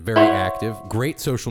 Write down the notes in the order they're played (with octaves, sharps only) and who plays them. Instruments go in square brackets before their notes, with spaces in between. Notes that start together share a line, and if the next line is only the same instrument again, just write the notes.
[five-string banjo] E4 C5 C#5 F#5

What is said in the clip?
very active. Great social